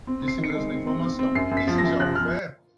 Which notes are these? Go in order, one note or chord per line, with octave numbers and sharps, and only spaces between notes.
C4
C4
C7
D#3
C#7
C7
G#3
C4
C4
C4
C4
F#2 C7
F#2
B6
F3
A#6
F#2
F3 F#6
F3 F6